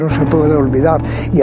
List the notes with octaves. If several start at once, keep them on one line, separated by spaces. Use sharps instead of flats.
D1 A#2 C#4 D4